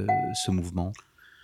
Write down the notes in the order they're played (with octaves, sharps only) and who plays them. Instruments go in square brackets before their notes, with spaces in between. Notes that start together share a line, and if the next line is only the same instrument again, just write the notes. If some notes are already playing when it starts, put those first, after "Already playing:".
[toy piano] F#5